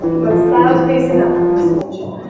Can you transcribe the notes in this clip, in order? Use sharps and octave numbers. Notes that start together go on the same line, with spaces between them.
E3
F3
E3
F3
F3
E3